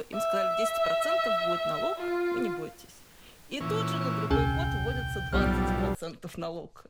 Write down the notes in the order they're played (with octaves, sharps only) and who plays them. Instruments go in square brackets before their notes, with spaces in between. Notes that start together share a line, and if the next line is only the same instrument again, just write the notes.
[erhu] E5
F4
[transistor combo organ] A#2 E3 C#4
[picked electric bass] D#1 C2 [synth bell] C#4 G#4 G#5 [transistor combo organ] G5
[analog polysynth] B1 G3 [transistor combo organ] F#2 A2 F3 [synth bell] F6